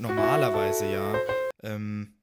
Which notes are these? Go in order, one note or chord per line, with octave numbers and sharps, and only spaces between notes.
F#4
E4
F#4
A4
C5
C5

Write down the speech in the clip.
normalerweise ja ähm,